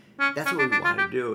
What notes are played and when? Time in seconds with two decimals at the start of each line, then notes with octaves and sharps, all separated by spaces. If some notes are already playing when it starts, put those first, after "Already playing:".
0.20 C#4
0.46 C#4
0.59 D4
0.71 D4
0.85 F4
0.98 G4